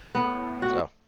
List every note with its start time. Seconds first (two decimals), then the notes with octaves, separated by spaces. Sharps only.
0.15 A2 B3
0.62 F#4